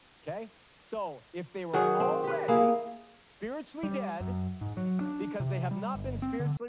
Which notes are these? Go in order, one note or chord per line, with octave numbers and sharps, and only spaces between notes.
D#3 F#3 F#4 G#4
C4
G4 B4
A#3 E4 G#4
G3
F#2
G#2
F#3
D4
C3
G3
G1
C4
D3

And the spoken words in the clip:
Okay? So if they were already spiritually dead because they have not been spiritually